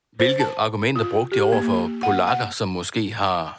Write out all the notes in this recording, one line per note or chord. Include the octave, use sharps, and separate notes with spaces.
C5
A5
F4
G4
A#3
F#5
F#5